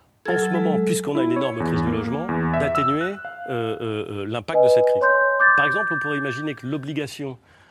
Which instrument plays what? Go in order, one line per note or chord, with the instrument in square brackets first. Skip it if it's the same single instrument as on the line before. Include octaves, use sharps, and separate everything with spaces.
[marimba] F#3 F6 G#6 [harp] A4
[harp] A4
[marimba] G#3
[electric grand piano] E4
C#5
E2
A#3
E2
E5
E6
F#6
F5
[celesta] B4 D#5 G#5
C#5 C6 G6
D6 G6 A6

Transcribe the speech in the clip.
en ce moment, puisqu'on a une énorme crise du logement, d'atténuer euh, euh, euh, l'impact de cette crise. Par exemple, on pourrait imaginer que l'obligation